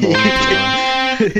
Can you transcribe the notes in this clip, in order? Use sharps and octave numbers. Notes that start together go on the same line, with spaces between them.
C4 C5